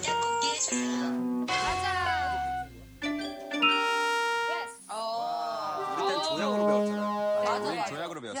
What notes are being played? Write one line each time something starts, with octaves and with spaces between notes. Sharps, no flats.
A#4
B2
F#4
F#5
A#4 E6 D#7 F7
G4
G#3